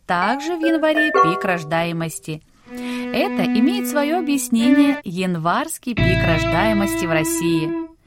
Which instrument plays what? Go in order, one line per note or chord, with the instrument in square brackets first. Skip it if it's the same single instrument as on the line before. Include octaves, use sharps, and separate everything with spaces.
[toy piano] G#5
C#5
D#5 E5
G4 B4 F#5 C#6
[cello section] B3
D4
[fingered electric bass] A1 C3 [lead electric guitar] E4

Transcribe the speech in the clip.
также в январе пик рождаемости. Это имеет свое объяснение январский пик рождаемости в России–